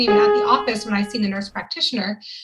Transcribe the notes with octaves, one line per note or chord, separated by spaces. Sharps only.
G#4